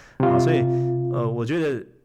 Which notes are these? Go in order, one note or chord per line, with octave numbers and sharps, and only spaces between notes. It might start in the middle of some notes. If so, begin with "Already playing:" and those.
C3 F4